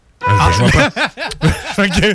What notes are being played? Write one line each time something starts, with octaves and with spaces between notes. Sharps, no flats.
B4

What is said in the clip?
Je vais